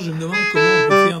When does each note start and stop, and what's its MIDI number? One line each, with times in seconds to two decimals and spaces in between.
0.33 0.50 68
0.56 0.82 64
0.56 0.89 69
0.90 1.08 55
0.90 1.05 74